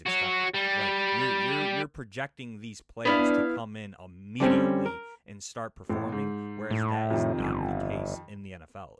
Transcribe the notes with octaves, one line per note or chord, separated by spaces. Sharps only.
F#4 C#5
G3
B3 D4 E4 F5
D3 G3 C4 C#4
A#4
A1 A2
G#2
A2
F2 C3 D#3
G1